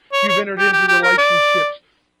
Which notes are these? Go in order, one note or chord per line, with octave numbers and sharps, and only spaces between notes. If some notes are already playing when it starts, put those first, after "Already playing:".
C#5
C#5
G4
G4
G4
A#4
D5